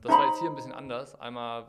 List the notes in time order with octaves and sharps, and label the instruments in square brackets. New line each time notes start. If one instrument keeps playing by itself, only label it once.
[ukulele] D#4 C5 A#5 B5